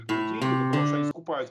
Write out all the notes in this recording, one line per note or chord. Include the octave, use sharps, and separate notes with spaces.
A2
C3
D3